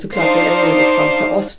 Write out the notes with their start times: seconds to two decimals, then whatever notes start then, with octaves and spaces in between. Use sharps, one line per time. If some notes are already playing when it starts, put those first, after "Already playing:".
0.15 D4 D#4 C5 F5 C7